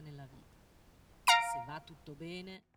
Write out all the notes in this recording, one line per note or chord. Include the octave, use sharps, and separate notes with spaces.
F5 A#5 D7